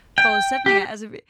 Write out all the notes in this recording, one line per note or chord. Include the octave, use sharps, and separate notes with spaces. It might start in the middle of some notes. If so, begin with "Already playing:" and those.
G5
G4